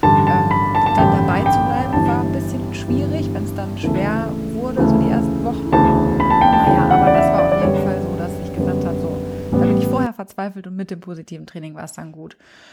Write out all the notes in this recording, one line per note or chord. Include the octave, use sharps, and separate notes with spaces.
A1 G2 D3 A5
A5
B5
A5
A5
A1 G2 D3 G5
G5
G1 G2 E3 A5
G1 G2 E3
D2 C#3 E3 A3
D2 C#3 E3 A3
E1 D2 C#3 E3 A5
B5
A5
G5
A5
E1 D2 C#3 E3 G5
F#5
D5
E5
D5
D5
F#2 D3 G3 B3 C#5
F#2 D3 G3 B3
A1 A2 G3 B3